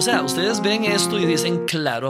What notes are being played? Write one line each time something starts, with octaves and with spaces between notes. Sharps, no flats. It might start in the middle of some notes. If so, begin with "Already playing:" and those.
Already playing: F#3
C4
G#3
F3
A#3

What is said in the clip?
sea, ustedes ven esto y dicen, claro,